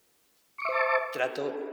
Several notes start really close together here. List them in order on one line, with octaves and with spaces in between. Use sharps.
C#6 D6 E5 C5 A5